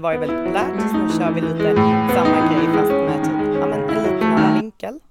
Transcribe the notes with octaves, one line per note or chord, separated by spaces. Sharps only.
B3
E4
F#3
F#3
A3
D#4
E3
E3
E3
G#3
A2
A2
B3
D#4
E3
E3
G#3
C#4
D#3
D#3
G#3
C#4
C#3
E4
F#3
A3
D#3